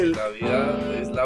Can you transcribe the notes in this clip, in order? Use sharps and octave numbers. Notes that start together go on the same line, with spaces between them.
G3 A3 B3 F4 G#4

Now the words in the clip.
El- la vida es la